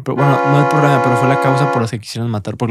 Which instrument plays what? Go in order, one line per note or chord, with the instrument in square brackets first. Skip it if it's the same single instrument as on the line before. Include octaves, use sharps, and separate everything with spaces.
[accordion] C#4 F4 B4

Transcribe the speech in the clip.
pro- Bueno, no el problema, pero fue la causa por la que quisieron matar, porque